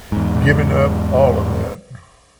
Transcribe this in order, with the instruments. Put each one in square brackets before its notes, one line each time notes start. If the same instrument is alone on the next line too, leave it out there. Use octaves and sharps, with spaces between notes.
[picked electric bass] E2 G#2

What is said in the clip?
giving up all of that